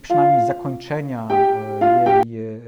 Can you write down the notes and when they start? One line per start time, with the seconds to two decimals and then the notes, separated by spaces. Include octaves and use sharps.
0.10 F4 F5
1.30 G4 G5
1.81 F4 F5
2.06 G4 G5